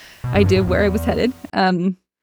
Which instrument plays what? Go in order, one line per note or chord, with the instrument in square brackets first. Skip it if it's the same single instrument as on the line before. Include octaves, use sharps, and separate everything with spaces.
[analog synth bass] B2
F#2
G2
A2
E2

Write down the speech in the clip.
idea where I was headed. Um,